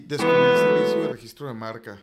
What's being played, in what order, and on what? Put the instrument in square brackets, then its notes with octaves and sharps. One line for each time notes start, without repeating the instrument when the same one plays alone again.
[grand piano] E3 G#3 [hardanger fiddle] B3
[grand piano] F#3 A3